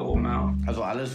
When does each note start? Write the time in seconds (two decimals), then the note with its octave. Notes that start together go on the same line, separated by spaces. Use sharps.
0.10 D2 G3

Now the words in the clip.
rum. Ja. Also alles